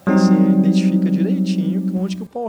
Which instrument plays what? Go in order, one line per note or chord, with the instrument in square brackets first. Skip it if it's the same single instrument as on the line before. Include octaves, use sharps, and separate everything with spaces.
[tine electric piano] F#3 G3 C4 D#4